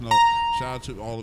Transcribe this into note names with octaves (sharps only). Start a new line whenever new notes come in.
A#5